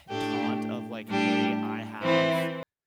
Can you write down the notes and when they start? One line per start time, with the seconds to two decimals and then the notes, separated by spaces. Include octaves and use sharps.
0.10 A2 A3 D4 G4
1.07 A2 G3 D4 G4
2.03 E3 C4 E4